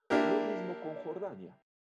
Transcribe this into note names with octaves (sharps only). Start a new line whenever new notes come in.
A#3 D4 E4 G4 A#4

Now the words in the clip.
Lo mismo con Jordania,